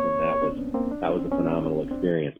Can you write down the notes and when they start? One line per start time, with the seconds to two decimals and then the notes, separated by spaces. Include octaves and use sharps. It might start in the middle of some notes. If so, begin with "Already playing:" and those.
Already playing: A#3 C4 C#5
0.41 C4 D4
0.57 B3 C#4
0.74 A#3 C4
0.91 D4
1.05 C#4
1.19 C4
1.32 B3 C#4
1.91 C4 D4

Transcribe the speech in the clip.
And that was, that was a phenomenal experience.